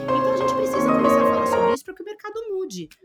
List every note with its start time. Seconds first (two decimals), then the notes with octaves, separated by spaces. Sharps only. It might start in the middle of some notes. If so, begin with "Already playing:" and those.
Already playing: C3 D#3 G#3 C#5
0.08 C5 C6
0.41 C5 C6
0.73 F2 D#3 A#3 C#5 C#6
0.88 D#5 D#6
0.99 C6
1.04 C#5 C#6
1.21 C5 C6
1.37 C5 C6
1.53 A#4 A#5